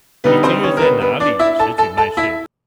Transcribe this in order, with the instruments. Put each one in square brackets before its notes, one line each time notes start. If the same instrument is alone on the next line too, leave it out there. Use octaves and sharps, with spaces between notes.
[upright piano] D3 G3 B3 D#4 B4
C4 C5
C#4 C#5
A#4
B3 B4
B3 B4
D4 D5
E4 E5
A4 A5
A4 A5
A4 A5
E4 E5